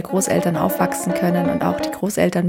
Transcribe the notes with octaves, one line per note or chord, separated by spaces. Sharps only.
C#4
C4
C#4
D4
C#4 D#4
D4 E4
C#4 D#4
E4
F4
D4 E4
D4
C#4
D4
C#4 D#4
D4 E4
C#4 D#4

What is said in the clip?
Großeltern aufwachsen können und auch die Großeltern